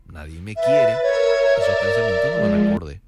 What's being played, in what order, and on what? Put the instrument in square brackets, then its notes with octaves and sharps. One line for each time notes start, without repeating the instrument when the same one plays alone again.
[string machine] B4 A6 [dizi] E5
[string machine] A#4 E5 [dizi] C#5
[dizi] D5
[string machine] F3 G#3